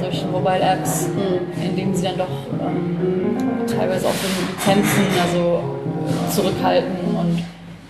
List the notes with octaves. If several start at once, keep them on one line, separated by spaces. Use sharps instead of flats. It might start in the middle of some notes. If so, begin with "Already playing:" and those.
Already playing: C#3
D#3
C#3
D#3
D#3
F3
D#3
F3
D#3
C#3
C#3
D#3
F3
F#3
G#3
C4
A#3
A#3
C#3
D#3
C#3
F3
C#3
D#3
D#3
D#3
F3
C4
C#4
G#3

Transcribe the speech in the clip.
solchen Mobile-Apps, indem sie dann doch ähm, teilweise auch so Lizenzen also äh, zurückhalten. Und